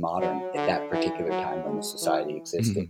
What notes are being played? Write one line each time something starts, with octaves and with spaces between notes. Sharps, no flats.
F#3
D3
E3
F#3
G#3
E3